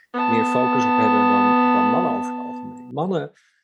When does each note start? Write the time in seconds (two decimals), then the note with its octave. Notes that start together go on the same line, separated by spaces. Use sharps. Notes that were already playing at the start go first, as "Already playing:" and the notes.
0.13 B3 A5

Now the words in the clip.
meer focus op hebben dan, dan mannen over het algemeen. Mannen,